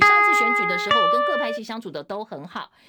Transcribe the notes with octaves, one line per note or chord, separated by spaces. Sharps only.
G#4
D5